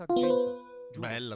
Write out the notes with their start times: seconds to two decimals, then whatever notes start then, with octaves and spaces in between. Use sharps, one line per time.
0.10 F4
0.16 B3
0.23 C5
0.30 B4